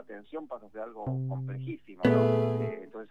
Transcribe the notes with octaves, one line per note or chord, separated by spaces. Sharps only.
C3
A#2 A3 B3 G#4